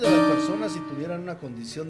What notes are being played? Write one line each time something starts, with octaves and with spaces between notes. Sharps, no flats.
D4 D#4 D5 D#5 F5 G5